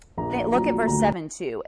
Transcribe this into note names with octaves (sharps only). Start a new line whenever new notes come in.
A#1 A#5
A#2 F#3 A#5
D2 A#5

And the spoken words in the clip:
Look at verse 7 too.